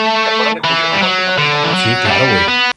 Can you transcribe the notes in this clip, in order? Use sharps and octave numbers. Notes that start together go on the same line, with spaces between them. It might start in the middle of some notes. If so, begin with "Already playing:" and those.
Already playing: A3
E3
G3
F#3
D3
E3
F#3
A3
G3
B3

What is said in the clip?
¿Te acuerdas de Julio? ¿No jugaste contra él nunca? Sí, claro, güey.